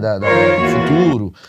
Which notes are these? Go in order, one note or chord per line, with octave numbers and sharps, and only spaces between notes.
D#3 F3 F4 A#4 C5 C#5
E2 E3 A#3 F4 F#4